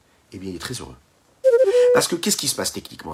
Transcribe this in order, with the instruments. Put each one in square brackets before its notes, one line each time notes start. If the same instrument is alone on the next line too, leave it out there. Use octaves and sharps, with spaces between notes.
[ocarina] C5
A#4
C5
G4
B4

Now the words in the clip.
eh bien, il est très heureux. Parce que qu'est-ce qui se passe techniquement?